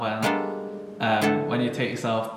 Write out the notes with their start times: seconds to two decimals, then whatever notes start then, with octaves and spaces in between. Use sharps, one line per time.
0.23 G3 G#3 A#3 B3 D4 A4
1.21 D3 B3 E4 A4 F#5